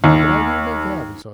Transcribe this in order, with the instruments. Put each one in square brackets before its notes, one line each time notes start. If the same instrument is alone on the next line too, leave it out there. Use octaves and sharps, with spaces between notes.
[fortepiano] D#2